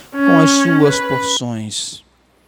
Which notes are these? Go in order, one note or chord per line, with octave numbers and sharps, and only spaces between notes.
C#4
B4